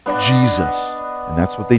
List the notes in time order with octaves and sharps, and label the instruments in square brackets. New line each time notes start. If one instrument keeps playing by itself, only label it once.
[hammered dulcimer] B3 D4 D5 D#5